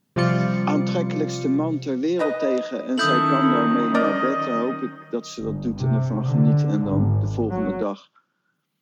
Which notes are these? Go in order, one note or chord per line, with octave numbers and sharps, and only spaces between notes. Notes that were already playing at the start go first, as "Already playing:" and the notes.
C3 F3 G3 F4 D5 C#7
D#4 B4 D#5
D#3 F#3 C#4 E4 A4 D#6 G6 F#7
A#4 D5 D#5
G1
C3
D3
G#1
F#3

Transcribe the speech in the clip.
aantrekkelijkste man ter wereld tegen en zij kan daarmee naar bed. Dan hoop ik dat ze dat doet en ervan geniet en dan de volgende dag